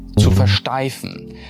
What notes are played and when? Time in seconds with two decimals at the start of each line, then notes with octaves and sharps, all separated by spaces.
0.17 G#2
0.24 F2
0.30 F#2
0.36 G2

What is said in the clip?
zu versteifen.